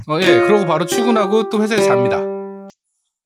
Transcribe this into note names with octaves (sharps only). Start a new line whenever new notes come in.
F4 C#5 D#5
G4
G3